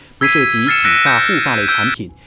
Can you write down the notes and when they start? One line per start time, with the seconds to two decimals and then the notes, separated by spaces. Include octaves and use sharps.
0.21 E6 G#6 B6 C7 D#7
0.67 E6 F6 A6 C7 C#7 E7
0.84 E6 F#6 A#6 B6 D7 D#7
1.06 G6 C#7
1.68 E6 G6 D7